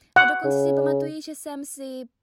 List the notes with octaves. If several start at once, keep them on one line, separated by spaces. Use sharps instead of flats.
F#5
C#3